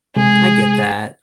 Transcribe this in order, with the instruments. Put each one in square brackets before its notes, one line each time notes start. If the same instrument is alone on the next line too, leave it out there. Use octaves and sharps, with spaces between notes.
[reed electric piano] C3 G#3 [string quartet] G#4